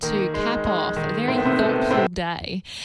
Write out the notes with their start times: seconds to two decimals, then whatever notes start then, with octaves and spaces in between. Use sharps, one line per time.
0.02 D#3 A#3
0.34 G#3
0.66 G#3
0.96 D#3
1.28 A2 C4
1.37 B3
1.45 C3 C4
1.59 A3
1.91 A2 C3 C4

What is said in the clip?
to cap off a very thoughtful day.